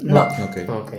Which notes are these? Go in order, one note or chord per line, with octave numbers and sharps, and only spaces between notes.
F5